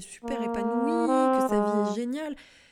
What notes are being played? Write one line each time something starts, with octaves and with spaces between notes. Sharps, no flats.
A#3
C4
G#3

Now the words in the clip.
super épanouie, que sa vie est géniale.